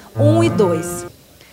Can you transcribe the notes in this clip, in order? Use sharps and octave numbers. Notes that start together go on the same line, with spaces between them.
A2
F3